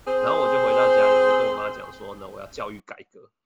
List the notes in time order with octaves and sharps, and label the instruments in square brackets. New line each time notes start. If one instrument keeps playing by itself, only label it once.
[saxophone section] C4 G#4 C5